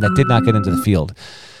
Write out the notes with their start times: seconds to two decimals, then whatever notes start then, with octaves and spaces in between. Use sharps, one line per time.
0.01 F#6
0.06 F#3 E6
0.37 C4
0.68 C4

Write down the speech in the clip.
that did not get into the field.